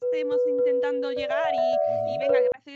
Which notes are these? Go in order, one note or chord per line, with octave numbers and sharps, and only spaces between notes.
B4
B4
B4
D5
E5
F#5
E5
D5
C#5
B4